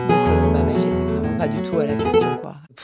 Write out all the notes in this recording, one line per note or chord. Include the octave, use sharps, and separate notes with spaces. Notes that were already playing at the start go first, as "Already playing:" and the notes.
Already playing: B2
F#3 G#4
E2
A3
B2
F#3
E2
A3
A2
A2
F#3
A3
A2
A4
B3 G#4
A4
B2 G#4